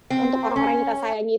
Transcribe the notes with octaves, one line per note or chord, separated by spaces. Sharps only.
C4
C#4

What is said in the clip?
untuk orang-orang yang kita sayangi